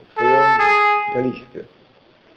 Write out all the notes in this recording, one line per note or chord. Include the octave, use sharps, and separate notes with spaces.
A4
G#4